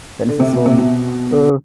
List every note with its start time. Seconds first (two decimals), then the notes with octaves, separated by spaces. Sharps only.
0.29 D3
0.40 C3
0.53 B2
0.66 C3
0.78 B2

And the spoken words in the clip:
dann ist es so ein, äh,